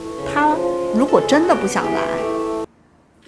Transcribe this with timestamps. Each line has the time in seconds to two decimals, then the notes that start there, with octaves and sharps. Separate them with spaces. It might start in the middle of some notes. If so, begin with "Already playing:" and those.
Already playing: E3 A3
0.18 C#3
0.51 F3
0.84 G#3
1.08 A4
1.18 C#3 G#4
1.43 F#4
1.52 B3 G4
1.78 G#4
1.84 E3 G4
2.18 A3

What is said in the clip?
他如果真的不想来，